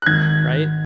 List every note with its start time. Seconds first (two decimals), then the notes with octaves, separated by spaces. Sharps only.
0.02 F#6
0.06 G#1 G#6